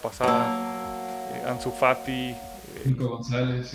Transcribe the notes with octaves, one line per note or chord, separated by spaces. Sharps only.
F#3 A#3 A5 E6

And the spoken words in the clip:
pasada, Ansu Fati, Nico González.